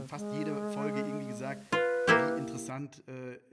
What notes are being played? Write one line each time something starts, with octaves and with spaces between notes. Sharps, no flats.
G#3
F4 B4
A#3 E4 G4